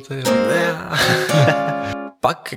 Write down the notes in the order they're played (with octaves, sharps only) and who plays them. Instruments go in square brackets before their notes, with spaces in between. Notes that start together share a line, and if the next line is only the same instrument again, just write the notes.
[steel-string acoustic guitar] G#3 A#3 C4 A#4
D#3 C4 F#4
G#3 C#4 F4 D5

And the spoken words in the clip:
ty, jo. Já. Pak ke